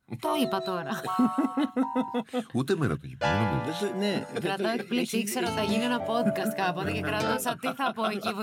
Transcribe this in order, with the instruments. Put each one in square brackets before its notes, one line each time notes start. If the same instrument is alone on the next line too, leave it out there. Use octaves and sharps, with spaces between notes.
[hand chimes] F#4 E5
F#5 A#5 C#6 E6
G5 A#5 B5
[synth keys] B4 D5 F5 G#5 A5 B5
[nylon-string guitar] E2 A2 C#4 [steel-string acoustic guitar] A4
[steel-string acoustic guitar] D3 [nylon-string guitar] E5
[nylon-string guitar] C#5 E5 G5
F#2 C#3 D#4
[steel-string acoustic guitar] A3 C4 A4